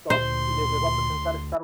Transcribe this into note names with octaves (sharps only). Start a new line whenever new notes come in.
D2 A#2 C5 C6